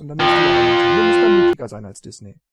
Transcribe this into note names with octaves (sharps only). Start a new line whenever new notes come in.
F4 G5